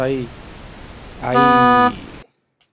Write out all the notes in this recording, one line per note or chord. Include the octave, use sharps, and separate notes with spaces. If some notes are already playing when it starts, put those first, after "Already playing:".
B3